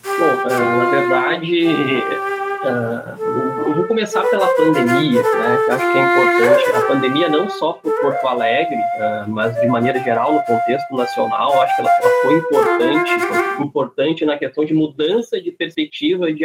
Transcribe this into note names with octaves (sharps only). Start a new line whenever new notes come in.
G4
G4
F4
G4
A4
A4
B4
C5
B4
F4
F4
B4
A4
G4
A4
G4
F4
D5
C5
B4
A4
G4
A4
B4
C5
F5
E5
F5
E5
D5
F5
F5
G5
F5
E5
F5
F5
G5
F5
G5
F5
B4
A4
G4
F4
E4
F4
F4
F4
G4
F4
G4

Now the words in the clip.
Bom, uh, na verdade, Uh, eu vou começar pela pandemia, né, que acho que é importante. A pandemia não só para Porto Alegre, uh, mas de maneira geral no contexto nacional, acho que ela, ela, foi importante, foi importante na questão de mudança de perspectiva, de